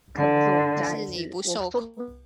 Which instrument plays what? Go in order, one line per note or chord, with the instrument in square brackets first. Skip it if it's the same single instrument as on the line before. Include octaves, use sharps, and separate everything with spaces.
[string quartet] D3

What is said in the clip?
可能是我们家是你不受控，